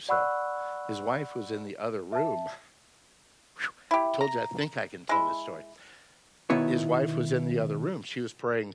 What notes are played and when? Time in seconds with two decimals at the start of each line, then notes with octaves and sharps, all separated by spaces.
0.09 D5 F#5 B5 C#6 E6 F#6
2.12 E5 A5
3.91 E4 G4
4.21 A#5
5.09 G#3 E4
6.50 B2 D#3 B3 E4 C#5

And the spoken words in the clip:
so. His wife was in the other room. I told you, I think I can tell this story. His wife was in the other room. She was praying